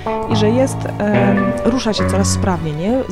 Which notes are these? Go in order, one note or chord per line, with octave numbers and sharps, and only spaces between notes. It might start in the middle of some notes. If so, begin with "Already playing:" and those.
A3
A1
B2 G3 G#3 A#3
D5
F#2 C#5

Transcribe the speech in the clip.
i że jest, em, rusza się coraz sprawniej, nie?